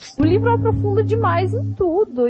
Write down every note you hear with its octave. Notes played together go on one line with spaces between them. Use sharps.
G#2 C#4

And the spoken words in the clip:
O livro aprofunda demais em tudo.